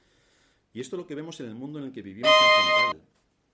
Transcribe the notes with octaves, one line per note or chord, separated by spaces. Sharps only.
D#5 C6